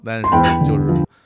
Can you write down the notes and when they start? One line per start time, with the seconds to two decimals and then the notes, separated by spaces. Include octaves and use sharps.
0.24 C6
0.32 E2 G5 B5
0.61 D3
0.89 F3